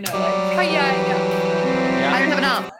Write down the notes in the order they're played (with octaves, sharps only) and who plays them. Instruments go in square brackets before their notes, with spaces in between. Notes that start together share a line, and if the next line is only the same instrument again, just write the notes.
[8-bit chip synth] F#3 G3 [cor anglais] D5
[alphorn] E3 [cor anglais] G4
[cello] C4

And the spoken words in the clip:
know, like yeah, yeah, yeah. Yeah. I don't have an arm.